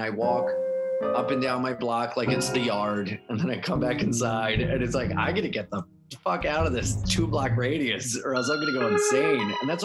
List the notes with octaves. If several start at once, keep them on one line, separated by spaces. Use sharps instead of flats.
F#3 G3 C5
A3 D5 D#6
D#6
E5
C2 C#3 C4 F#4 F6 D#7
F7
D3
A#2
G#1 A2 D#3 F3
F#2 D#3
F3
F2
G#1
F#3
A2
A#2
F6
G#4
G#4
B5